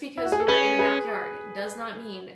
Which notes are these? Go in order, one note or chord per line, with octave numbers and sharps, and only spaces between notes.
E4
F#4
G#4
A4
C#4 G#4 B4
G#4 B4